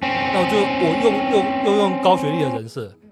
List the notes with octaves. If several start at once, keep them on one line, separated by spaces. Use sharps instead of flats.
C4 C#4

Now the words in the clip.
那我就我用用又用高学历的人设，